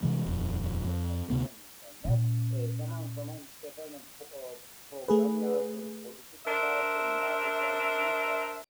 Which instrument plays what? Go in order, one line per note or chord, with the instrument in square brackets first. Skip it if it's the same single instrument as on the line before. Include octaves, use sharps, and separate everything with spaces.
[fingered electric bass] C3 E3 G#3
D#1 F2
F2
D2 C3 G#3 B3
[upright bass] A#2 C#4
[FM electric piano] A3 G#4 B4
[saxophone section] D4 A#4 C5 E5